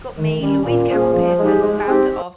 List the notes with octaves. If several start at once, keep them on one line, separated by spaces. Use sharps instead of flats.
D#3
G3 C#4
A#2
F3 A#3 C#4 G#4
F3
G#3 D#4 G4
G#3
C4 D#4 G4